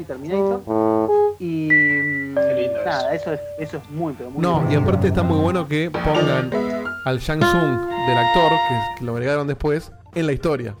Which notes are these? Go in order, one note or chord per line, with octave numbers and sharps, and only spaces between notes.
G3
A2
G#4
B6
D5
G#2 C3 D#3 E3
F#2
C4
A#1 F2
D#3 F3 D5 F7
G#3 B3 E5
F6
F4
F5 A#5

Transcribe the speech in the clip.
y Terminator. Y mm, Qué lindo nada, eso es, eso es muy, pero muy No, y aparte está muy bueno que pongan al Shang Tsung del actor, que lo agregaron después, en la historia.